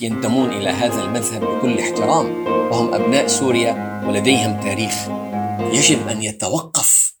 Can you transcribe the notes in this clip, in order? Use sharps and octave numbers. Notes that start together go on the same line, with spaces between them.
C3
D#3 C4 G#4
C3
D#3 C4 G#4
F3
A#3 D#4 C5
F3
A#3 D#4 C5
F3
A#3 D#4 C5
F3
A#3 D#4 C5
G#2
G#3 C4
G#2
G#3 C4
G#2
G#3 C4
G#2
G#3 C4
G#2
F3 A#3
G#2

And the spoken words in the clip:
ينتمون إلى هذا المذهب بكل احترام وهم أبناء سوريا ولديهم تاريخ يجب أن يتوقف